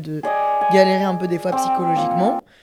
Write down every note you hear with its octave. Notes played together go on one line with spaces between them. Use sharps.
G#4 D5 D#5 G#5
G#5
C4 G5 D6
A#3 F4